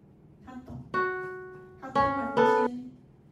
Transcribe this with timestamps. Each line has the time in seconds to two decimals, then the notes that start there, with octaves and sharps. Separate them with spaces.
0.94 F#4
1.95 C#4
2.37 B3 A4